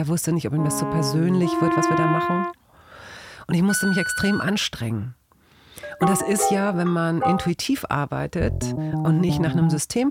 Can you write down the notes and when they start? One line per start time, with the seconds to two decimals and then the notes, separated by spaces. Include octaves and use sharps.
0.59 C#3 G#3
1.42 E4 F4
3.69 F#6
5.83 D5
6.01 F#4 G5 C#6 D#6
6.20 E4 E5
6.38 G#4 A4 B4 E5 F5 G5
6.86 D6
7.20 A4 C5 G5 C6 D6 D#6
8.40 F1
8.62 B2
8.77 D#3
8.93 D#3
9.29 D3
9.46 C3
9.61 E3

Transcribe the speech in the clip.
Er wusste nicht, ob ihm das zu persönlich wird, was wir da machen. Und ich musste mich extrem anstrengen. Und das ist ja, wenn man intuitiv arbeitet und nicht nach einem System